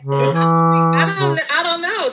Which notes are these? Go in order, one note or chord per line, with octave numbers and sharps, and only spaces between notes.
C#3
E3
C#3